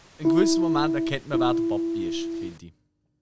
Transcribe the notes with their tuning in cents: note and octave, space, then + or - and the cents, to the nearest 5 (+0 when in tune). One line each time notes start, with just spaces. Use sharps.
E4 -10
E4 +20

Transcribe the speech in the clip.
in gewissen Moment erkennt man, wer der Papi ist, finde ich.